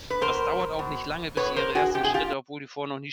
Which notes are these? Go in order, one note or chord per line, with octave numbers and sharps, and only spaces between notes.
B4
B2 A#4 C5
B2
B2 B4 C#5
A#4 C5
F#4 G#4
C3 G4
G#4
F4 G4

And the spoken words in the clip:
das dauert auch nicht lange, bis sie ihre ersten Schritte, obwohl die vorher noch nie